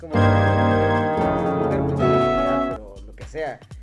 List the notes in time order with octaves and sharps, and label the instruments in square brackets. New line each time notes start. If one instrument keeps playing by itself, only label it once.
[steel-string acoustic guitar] G2 [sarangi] D#3 [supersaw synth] A#3 C5 G#6
[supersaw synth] F2 A2 C#3 [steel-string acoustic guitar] A4
[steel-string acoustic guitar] B3 F#4 C#5 [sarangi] E5
[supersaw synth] C#4